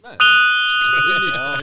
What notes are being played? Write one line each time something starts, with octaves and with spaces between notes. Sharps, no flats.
D#6 F#6 D#7 F7 G7